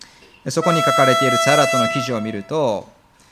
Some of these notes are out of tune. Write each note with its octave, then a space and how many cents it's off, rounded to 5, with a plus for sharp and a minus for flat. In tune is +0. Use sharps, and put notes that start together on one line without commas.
E5 +15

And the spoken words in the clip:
そこに書かれているサラトの記事を見ると